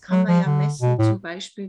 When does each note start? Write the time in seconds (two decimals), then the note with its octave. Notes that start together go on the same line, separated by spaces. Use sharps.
0.11 F#3
0.28 F3
0.46 D3
0.81 B2
0.99 A2